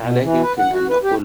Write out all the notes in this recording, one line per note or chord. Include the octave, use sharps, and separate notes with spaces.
B2
E3
B4
F#5
F#4
B4
G4